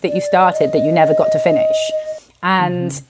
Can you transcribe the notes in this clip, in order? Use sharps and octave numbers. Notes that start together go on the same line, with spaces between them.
D5
D#5
D#5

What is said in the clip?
that you started that you never got to finish and mm.